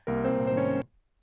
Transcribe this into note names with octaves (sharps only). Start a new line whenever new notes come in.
C2 A#3 A#4
C4 C5
C2
D#3 C5
C#4 C#5